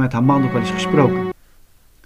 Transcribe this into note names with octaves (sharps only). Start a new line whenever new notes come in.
G#2 F#3 F#4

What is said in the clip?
met haar man ook wel eens gesproken.